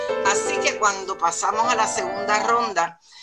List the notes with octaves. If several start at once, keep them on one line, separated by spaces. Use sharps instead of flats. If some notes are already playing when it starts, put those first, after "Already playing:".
Already playing: B4 D5
A4 C5
A4
A4
G4 B4
A4 C5
B4 D5
E5 G5
G5 B5
F5 A5
E5 G5
D5 F5
D5 F5
E5 G5
G5 B5
G5 B5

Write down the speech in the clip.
Así que cuando pasamos a la segunda ronda,